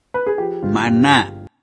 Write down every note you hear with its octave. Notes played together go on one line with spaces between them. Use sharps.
B4
G#4
F3 G4
G1 F4
G2 G4
G1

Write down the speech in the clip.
Mana